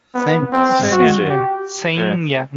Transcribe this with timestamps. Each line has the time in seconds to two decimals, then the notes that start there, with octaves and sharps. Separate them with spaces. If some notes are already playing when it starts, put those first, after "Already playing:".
0.14 B3
0.53 C4
0.91 F#4
1.29 G4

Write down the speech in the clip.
Senia. Senia. Senha, é.